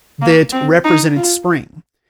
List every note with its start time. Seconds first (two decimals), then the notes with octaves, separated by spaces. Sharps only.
0.22 A#3
0.52 C4
0.84 D#4
1.16 F4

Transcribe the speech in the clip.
that represented spring,